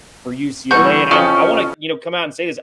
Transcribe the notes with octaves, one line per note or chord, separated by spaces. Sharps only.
E3 G3 F#4 C#6 G6
F2 C#3 F3 C#4